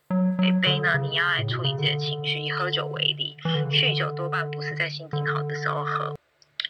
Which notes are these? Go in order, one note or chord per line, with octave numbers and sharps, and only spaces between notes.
F#3
F#3
D3
C#3
A2
B2
C#3
D3
E3
D3
C#3
D3
D3